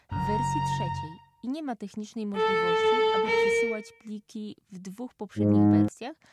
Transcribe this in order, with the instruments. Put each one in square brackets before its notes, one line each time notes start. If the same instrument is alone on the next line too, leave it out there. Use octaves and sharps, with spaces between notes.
[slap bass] F#1 F#2 [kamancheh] A#5
[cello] A4
A#4
[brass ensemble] G#2